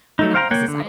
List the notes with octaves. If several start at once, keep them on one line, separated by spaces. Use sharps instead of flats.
F#3 A3 D#4
C5 F5 G5 A5 A#5
A#3 C#5 F#5 G5
D3